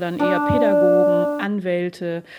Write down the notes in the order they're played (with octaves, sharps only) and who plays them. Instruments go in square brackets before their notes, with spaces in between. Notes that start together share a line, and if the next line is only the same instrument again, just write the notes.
[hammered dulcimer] D4